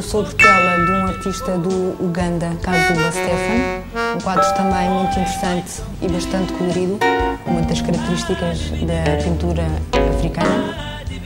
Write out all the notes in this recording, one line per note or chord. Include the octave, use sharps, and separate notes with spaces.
E6 A6 C#7 E7
F#4
A#4
F#3
F#3
A#3
D5 G5 E6
C4 E4
C#4 F4 F#4 A#4
D#2 A#3 F5 G5
D#2
D3
G#1 C#3 F#3 B3
F#2 G#3 D#4